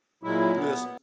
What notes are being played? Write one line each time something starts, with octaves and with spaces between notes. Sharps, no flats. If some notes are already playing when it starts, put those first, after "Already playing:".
A#2 F#3 G#3 E4
B3